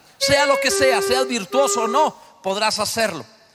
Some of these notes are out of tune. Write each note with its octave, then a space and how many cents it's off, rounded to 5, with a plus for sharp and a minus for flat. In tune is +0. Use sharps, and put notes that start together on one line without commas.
C#5 -15
G4 +5
G4 +45